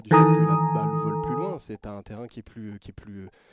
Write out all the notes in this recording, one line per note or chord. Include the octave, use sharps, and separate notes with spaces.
D#3 E3 A4 G#5 A#5 D#6